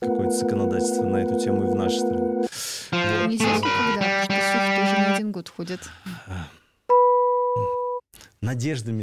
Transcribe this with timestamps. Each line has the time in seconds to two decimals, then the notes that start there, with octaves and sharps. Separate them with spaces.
0.02 A3 B3 F4 A#4 B4 F#5
2.93 F3
3.40 A3 G#4
3.63 A#4 B5
4.01 G3
4.30 G3
6.89 B4 B5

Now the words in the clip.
какое-то законодательство на эту тему и в нашей стране. Вот. Неизвестно, э, когда, потому что слухи-то уже не один год ходят. Надеждами